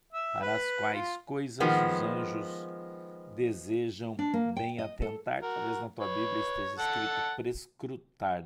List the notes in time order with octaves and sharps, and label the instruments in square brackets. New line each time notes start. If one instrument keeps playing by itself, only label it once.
[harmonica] E5
B4
F4
[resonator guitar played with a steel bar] D#3 F3 G#3 B3
[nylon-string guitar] D4
A#3
G5
D#5
A4
[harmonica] F#4 A#4
B4 C#5
A4 F#5 A5